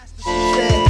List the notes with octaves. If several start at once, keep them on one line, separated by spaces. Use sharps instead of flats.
F3 A3 D4 B5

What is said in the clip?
She said,